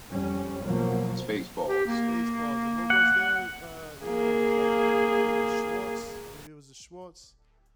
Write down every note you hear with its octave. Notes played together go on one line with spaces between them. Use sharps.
F2 G3 C#4
B2 F3 F#3 A#3
G4
A#3
F#5
A#3 G#4